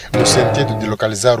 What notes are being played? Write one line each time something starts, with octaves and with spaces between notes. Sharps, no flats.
G#2
G2
D#3
A#2
A2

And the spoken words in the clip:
no sentido de localizar